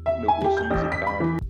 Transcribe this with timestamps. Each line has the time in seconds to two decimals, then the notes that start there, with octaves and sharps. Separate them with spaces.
0.06 E5
0.28 G#5
0.44 G4
0.57 G6
0.70 A1
0.92 B6
1.07 B5
1.20 E3